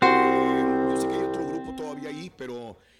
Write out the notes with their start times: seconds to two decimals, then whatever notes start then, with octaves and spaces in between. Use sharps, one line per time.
0.02 C2 C4 F#4 C5 F#5